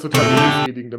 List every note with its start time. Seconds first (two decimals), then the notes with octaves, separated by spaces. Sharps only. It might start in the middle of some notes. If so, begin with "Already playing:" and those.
0.14 C3 A3
0.22 A#2
0.29 C3
0.37 D3 G4